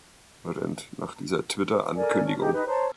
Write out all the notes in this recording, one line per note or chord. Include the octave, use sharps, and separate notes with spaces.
A4 A#4 D5 G#5
C#4 D4
D#4 G4 G#4
D#4 B4 D#5
C5 C#5 A5 A#5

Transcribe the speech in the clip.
rennt, nach dieser Twitter-Ankündigung.